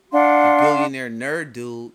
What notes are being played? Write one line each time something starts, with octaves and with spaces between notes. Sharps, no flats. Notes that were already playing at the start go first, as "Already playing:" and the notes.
D4 F5 F#5 C6